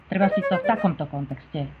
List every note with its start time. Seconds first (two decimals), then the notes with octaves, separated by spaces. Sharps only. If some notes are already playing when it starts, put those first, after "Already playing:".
0.21 G#2 E3 G3 C#5
0.31 D#5
0.42 C#5
0.52 C5
0.63 G#2 E3 G3 D5
0.77 D#5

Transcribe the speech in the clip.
Treba si to v takomto kontexte